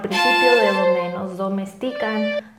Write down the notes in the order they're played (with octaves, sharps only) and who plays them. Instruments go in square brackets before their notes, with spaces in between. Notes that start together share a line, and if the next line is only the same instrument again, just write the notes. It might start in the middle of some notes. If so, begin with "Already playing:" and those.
[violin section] F4 [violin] A5
[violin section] C5
D5